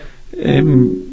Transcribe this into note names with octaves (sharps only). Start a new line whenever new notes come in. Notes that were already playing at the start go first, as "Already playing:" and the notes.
G3 C#4 F#4 F#5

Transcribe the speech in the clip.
em,